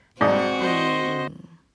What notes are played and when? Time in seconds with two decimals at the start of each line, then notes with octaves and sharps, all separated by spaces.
0.21 G#2 C4 F#4 D5 A5 D#6
0.59 C5 D#5